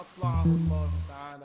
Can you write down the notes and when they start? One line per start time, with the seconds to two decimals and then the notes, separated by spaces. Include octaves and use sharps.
0.23 B2
0.34 E2
0.45 E3
0.56 E3
0.67 E2